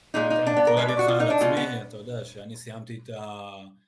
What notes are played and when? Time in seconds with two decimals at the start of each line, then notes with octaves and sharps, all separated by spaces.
0.14 A#2 G#3 D#4
0.30 D#4
0.47 D4
0.57 B3
0.67 A#4
0.77 B2 G#3 B4
0.88 D5
0.99 F#4
1.08 F4
1.20 D#4
1.30 D4
1.41 B2 G#3 F4
1.57 B3